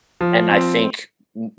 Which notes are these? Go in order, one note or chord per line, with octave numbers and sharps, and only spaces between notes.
F3
C4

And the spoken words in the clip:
and I think